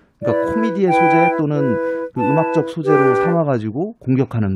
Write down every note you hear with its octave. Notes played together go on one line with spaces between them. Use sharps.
E4 B4 D5
E4 B4 G5
E4 B4
E4 B4 A5
D4 G4 B4